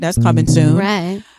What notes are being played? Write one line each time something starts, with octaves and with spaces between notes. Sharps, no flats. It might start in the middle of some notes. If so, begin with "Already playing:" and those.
A#2
B2 D#3